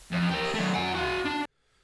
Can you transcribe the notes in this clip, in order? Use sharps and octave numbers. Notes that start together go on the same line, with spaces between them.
F2
G4 A#4
F#3 A3
F#5 G#5
F#4 F5
D4